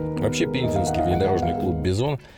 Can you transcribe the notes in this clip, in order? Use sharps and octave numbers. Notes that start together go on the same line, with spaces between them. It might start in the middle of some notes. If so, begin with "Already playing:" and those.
Already playing: D#2 D#3 A#4 B4
B3
G#3
D#2 D#5
F5
D#3 F#5
D#5
F5
G#2 F#5
F#5
B3
F5
G#2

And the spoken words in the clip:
Вообще, пензенский внедорожный клуб «Бизон»